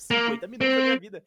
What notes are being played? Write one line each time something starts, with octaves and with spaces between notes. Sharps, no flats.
A#3
C4